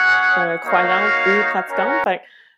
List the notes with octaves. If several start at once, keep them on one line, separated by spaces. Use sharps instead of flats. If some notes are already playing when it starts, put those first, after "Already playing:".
Already playing: C#4 G#4 C#5 F#5
A#3 D#4 F#4 C#5 F5
C#4 F#4 A#4 C#5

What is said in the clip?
euh, croyante et pratiquante. Fait que